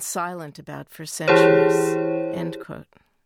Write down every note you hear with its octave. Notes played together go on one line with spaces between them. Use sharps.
E3 E4 G4 G#4 C5 C#5